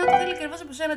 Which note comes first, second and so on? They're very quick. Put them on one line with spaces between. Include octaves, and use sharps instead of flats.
B4 F#5 G5